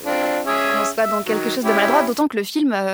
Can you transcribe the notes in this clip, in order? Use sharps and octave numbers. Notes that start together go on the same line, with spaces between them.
C4 D4 F4
C#4 G#4 E5
E5
D#3 F#3
C#4 E4 G4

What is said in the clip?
qu'on soit dans quelque chose de maladroit, d'autant que le film